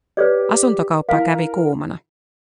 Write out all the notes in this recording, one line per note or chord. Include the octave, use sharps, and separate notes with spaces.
G4 B4 C#5 D5
E4 A#4 F5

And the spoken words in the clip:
Asuntokauppa kävi kuumana.